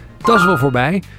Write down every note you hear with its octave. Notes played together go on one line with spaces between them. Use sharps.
C6
D6
F6
D#6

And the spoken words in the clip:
dat is wel voorbij.